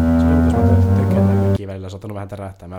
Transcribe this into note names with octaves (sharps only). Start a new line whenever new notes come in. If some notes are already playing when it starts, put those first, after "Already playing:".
Already playing: E2 B3
F#2 A#3
G2
F#3
G2 G3